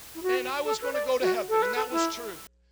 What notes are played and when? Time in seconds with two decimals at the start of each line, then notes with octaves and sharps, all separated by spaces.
0.15 E4
0.22 F#4
0.64 A4
0.81 B4
0.93 D5
1.21 F#4
1.49 A4
1.62 B4
1.75 A4
1.91 E4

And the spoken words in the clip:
And I was going to go to heaven. And that was true.